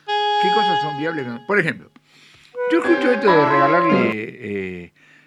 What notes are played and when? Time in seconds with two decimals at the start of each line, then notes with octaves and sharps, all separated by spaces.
0.09 G#4
2.53 B4 F#5
2.84 C4 C#4 G4 G#6
3.27 D4 E4 B5 G#6 A#6
3.49 F4 C#5
3.89 F#3 G#3 B3 C5 F5